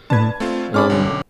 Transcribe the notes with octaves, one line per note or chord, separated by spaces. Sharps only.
D4 B4 A5 G#6
A3 C4 F4
C4 C#4 A4 B5 D6 F6
B1 D3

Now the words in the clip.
Mhm. Ähm,